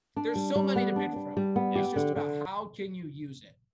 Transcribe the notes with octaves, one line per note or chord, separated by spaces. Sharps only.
D4
G3
G3
B3
D4
G3
G3
B3
G4
D3
D3